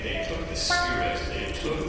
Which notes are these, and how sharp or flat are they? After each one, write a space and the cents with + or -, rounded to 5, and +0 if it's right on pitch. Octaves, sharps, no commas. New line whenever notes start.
E4 -5
F4 +15